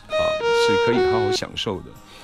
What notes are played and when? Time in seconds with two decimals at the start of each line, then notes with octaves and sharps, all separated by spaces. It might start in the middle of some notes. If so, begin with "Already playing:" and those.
0.11 D#5
0.43 A#4
0.95 F#4